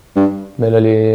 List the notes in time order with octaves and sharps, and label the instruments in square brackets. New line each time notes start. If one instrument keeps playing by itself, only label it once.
[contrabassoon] G2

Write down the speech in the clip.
meil oli,